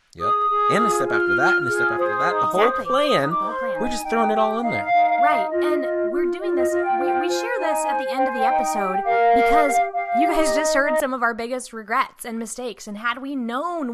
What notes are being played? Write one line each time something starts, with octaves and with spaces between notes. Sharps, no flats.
G#4 D#6
G#4
F4
F4 F6
F4
G#4
C5 D#6
D#4
C5
C5 D6
D#6
D#4
D6
C5
C6
D#4 G#5
D#4 G5
G4 G5
D#4 F5
D#4
D#4
F4 D#5
F4
F4
F4 D#5
D5
D#5
F4
G5
C5
C5 G#5
D#4
C5
C5 G5
G#5
G5
D#4
G4
A#4 F5
G4
G4
G4 F5
D#4
D#5
D#4
D#4 D#5